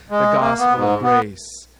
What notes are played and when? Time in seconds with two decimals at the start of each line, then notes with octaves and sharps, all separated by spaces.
0.10 G#3
0.40 A#3
0.59 B3
0.75 G#2
1.03 B3